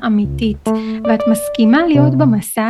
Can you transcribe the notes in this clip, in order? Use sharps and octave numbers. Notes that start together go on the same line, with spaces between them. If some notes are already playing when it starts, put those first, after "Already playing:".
C#2
A3
D5
D5
C3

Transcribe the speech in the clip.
אמיתית ואת מסכימה להיות במסע